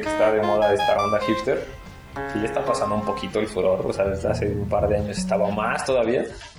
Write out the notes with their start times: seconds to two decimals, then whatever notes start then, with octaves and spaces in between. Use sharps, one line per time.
0.06 D#4
0.43 F4
0.62 G#5
0.79 G#5
0.99 D6
1.21 C5
2.16 C#3
2.67 C4
4.05 E1
4.28 E2 A#2
4.79 F1 D2
5.17 F#3